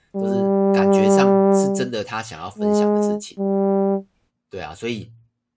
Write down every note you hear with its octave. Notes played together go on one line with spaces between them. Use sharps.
G3
G#3
G3